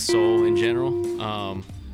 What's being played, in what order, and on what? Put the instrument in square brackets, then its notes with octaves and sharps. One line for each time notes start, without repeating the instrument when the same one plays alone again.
[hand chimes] F4